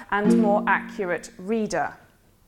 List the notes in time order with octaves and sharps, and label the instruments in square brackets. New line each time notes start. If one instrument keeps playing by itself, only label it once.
[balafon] F#3 A#3 F4 A#4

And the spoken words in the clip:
and more accurate reader.